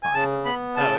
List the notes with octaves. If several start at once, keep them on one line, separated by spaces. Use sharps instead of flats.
G#5
C#3 A5
B3 B5
C#3 A5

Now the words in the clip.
popular ones. Oh,